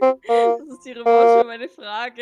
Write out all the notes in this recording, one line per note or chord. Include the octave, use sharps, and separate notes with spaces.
C4
A#3
A#3